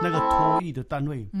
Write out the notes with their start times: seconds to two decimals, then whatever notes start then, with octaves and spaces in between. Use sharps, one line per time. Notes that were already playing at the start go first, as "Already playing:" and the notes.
Already playing: A4
0.13 A3 C4 E4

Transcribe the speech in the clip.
那个托育的单位